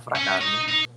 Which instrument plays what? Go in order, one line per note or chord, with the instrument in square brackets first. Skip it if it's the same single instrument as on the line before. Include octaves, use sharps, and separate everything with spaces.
[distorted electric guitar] C#4
D#4
D#4